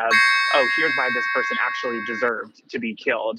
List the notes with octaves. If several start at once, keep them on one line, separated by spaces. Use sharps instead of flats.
C#6 G6 G#6 A#6 C7 C#7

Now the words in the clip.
of, oh, here's why this person actually deserved to be killed.